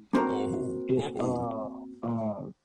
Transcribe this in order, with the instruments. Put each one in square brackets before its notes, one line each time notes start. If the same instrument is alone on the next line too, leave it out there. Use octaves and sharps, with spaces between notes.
[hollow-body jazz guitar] A#3 C4 F#4 A#4 A#5